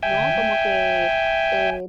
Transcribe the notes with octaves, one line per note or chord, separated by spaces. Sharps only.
E5 G5 G#5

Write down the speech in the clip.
¿no? Como que eh,